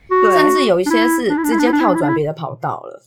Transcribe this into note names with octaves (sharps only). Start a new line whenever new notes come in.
F#4
D4
E4
D4
E4
D4
E4
D4
E4
D4
E4
D4
E4
D4
E4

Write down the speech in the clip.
对，甚至有一些是直接跳转别的跑道了。